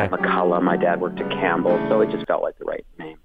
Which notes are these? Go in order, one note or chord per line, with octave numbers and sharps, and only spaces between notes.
F#3 C#4 G4
D3 F#3 A3
C#3 G3 B3
C#3 E3 A3 D4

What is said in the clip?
I'm McCulloch. My dad worked at Campbell, so it just felt like the right name.